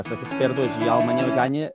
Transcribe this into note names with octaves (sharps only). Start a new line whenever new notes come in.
E3 B3
A2
C#4
E3
D4
A2
E3 E4
A2 E4
E3 C#4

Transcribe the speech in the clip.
A França se perde hoje e a Alemanha ganha.